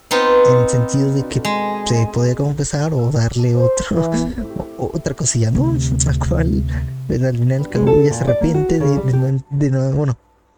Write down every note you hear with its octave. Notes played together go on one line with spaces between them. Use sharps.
B3 C4 D#4 F4
G#3
C5
E3
D2 C3
G#3
A4
A#2
D5
A#3
F#4
C#3
G3
G4